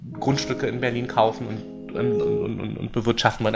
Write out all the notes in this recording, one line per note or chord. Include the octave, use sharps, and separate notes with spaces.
E3 G#3 C4 D#4
A#2 F3 G#3 G#4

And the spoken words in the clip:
Grundstücke in Berlin kaufen und und, und, und, bewirtschaften wollen.